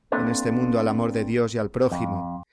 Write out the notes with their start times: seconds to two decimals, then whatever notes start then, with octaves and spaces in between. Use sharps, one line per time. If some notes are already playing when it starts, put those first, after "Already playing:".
0.12 A#3 C4 D4 A4 B4
1.92 F2